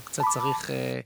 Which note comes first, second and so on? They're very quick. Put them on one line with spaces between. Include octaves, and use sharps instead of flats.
A5 B5 D6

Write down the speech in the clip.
קצת צריך